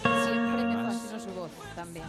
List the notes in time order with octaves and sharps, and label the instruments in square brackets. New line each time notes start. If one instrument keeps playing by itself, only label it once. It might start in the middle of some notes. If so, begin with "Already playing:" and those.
[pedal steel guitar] A#3 C#5